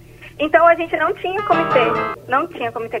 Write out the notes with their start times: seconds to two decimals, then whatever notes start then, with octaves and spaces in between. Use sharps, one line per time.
1.38 G#4
1.52 D#3 G3 E4 C#5
1.70 B3 D#4 A4 A#4
1.82 A2 A#3
1.95 G#4 C5 E5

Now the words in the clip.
Então a gente não tinha comitê, não tinha comitê.